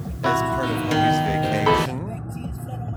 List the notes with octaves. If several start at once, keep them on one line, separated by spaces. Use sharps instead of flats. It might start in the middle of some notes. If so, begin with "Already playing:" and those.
C3 E4 F#4
A#3 B3 D#4
D#3
D2 G4 C5
E2 F#4 A4 D#5 G5 B5